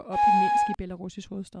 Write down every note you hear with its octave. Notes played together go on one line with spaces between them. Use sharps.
G#5